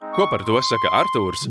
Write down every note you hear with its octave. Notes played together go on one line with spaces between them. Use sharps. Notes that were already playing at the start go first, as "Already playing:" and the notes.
Already playing: G#3 C4 D#4
C#6
C6